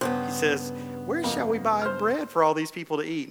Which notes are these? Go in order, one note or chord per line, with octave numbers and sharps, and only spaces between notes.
G2 C#3 B3 C5
F2 A#3
C5 F6